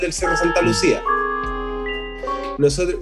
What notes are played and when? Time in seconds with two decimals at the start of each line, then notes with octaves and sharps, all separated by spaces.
0.24 A4 A#4 G#5 E6 G#6
1.06 C4 G#4 C#6 D6 G#6
1.86 B6 F7
2.23 C#4 G4 C5 C#6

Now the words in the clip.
del Cerro Santa Lucía. Nosotros,